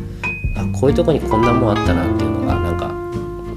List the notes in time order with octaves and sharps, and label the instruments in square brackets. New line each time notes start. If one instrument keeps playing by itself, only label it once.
[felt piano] D#7
B5
A2
F2
A2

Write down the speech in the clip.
あこういうとこにこんなもんあったなっていうのがなんか